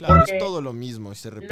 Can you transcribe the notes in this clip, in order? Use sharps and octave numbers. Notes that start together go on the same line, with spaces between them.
E2 E5